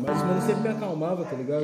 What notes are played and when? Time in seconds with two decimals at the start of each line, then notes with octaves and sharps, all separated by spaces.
0.07 D3 G3
0.34 A#3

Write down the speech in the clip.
Mas os mano sempre me acalmava, tá ligado?